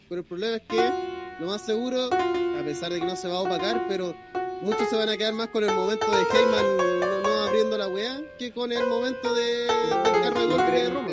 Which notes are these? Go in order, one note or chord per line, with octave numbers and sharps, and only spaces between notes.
F4
F#4
F#4
F4
F4
F#4
F#4
F4
F#4
F#4
A4
G#4
A4
A4
A#4
C5
B4
C5
C#5
D5
C#5
C5
C5
B4
A#4
A4
G4
A4
G#4
F4
F4
F#4